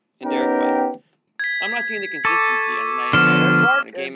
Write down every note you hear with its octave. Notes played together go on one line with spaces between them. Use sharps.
B3 C#4 D#4 G4 A#4 G5
G#6 B6
A4 C#6 D6
D3 F3 B3 F6 E7